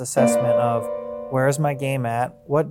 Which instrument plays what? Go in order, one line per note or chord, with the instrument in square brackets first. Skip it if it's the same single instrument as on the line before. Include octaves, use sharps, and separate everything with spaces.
[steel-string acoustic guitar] A#3 B4 C5 D5 F#5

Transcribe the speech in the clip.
assessment of where is my game at? What